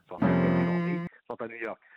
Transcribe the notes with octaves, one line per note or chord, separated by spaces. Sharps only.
F2 C3 F3 G3 A#3 C#4